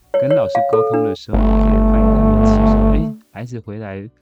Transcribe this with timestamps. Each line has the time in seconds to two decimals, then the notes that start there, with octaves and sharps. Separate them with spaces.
0.14 C#5
0.30 C#5
0.55 F5
0.73 A4
0.94 D4
1.33 G1 A3